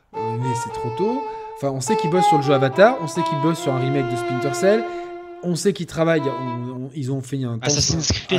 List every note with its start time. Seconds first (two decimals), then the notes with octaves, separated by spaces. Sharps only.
0.15 A4
0.43 A#4
0.71 A4
1.87 A4
2.16 G#4
2.44 G4
2.73 E4
3.16 E4
3.59 F4
6.18 E4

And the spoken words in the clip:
euh, mais c'est trop tôt. Enfin, on sait qu'ils bossent sur le jeu Avatar, on sait qu'ils bossent sur un remake de Splinter Cell, on sait qu'ils travaillent, on- on- ils ont fait un Assassin's Creed.